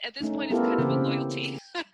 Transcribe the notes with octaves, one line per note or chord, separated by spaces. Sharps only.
A3 C#4 D#4
B3 E4 F4 G4 A4 A#4
C#3 E3 A#3 C4 G4